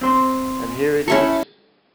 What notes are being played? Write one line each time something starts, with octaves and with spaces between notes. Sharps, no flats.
C4 C5
C#4 E4 A4 E5 C#6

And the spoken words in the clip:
And here it is